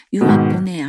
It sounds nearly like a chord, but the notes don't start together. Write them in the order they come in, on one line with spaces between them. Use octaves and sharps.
B2 D#3 G#2